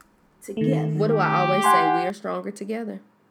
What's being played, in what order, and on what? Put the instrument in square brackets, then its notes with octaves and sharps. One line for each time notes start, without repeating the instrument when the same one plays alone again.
[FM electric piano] D#3 A3
[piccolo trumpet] G4
[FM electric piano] F#5 G#5 C6